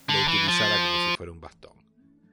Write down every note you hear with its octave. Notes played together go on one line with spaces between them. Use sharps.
D3
E3
F3